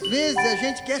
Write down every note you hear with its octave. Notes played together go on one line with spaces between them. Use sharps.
G4 F#7
F#5 G5 B5 A6 D7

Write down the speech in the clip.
vezes a gente quer